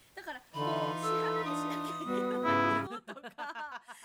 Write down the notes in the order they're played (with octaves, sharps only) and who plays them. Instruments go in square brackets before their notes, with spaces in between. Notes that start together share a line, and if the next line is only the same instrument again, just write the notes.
[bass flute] D3 [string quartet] E3 D#4 F4 [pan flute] B5
[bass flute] A4 [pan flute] E6
[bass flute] D4 [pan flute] D#6
[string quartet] G3 F#4 [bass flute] B3
[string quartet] G#2 C#3 [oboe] E4